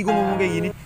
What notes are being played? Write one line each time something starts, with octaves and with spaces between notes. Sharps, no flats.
F3 F5 G#5
G#2
G#3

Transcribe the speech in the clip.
gue ngomong kayak gini